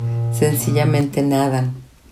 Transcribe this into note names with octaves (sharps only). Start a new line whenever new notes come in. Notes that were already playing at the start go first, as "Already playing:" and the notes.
Already playing: A#2
B2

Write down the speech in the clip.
sencillamente nadan.